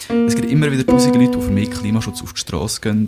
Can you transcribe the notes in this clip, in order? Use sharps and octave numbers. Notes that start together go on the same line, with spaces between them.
A#3
B3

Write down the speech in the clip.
Es gibt immer wieder tausende Leute, die für mehr Klimaschutz auf die Straße gehen.